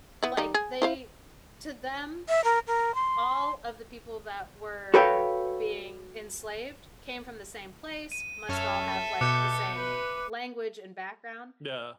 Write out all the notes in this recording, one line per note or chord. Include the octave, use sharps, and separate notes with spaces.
B3 E4
D#3 G3 D#4
G#4
E4 C5 F5
E5
A#4
A#4
C6
F#4 A4 B4 C#5 F5 G5
D#7
F#2 A4 C#5 E5 F6
B2 D6 F#6 G6 C#7
B4